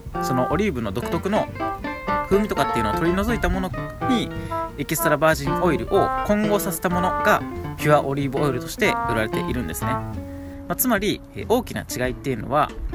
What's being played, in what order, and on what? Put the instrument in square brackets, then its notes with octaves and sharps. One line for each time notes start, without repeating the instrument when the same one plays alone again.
[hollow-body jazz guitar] F3 [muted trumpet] G4
[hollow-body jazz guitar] A3
G3
D4
[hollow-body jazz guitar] E4 [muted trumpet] G4
[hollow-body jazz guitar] D4
[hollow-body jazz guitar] G3 [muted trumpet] D4
[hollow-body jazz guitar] A3
[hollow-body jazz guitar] A#3 [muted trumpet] A4
[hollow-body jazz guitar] A#3
F3
F3
D3
C3
D3
[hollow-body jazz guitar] E3 [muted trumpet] G4
[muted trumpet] E4
E4
[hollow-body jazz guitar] F3 [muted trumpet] D4
[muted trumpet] C4
[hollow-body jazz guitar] E3
[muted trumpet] D4
[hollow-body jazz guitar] C3
D3
D3
E3
E3
[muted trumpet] A#3
[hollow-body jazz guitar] F3
[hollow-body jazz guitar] A2 [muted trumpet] A3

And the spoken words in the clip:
そのオリーブの独特の風味とかっていうのを取り除いたものにエキストラバージンオイルを混合させたものがピュアオリーブオイルとして売られているんですね、まあつまり大きな違いっていうのは